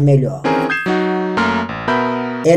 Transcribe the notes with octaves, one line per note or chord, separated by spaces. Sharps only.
D#3 E3 C4 C#4 G#4 A#4
D#6 G6 G#6 C7 E7
F#3 D#4 F#4
F#2 A3 A#3 A#5 C6 F6
A1
B2 B3 A#4 E5 B5 G6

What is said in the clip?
melhor. É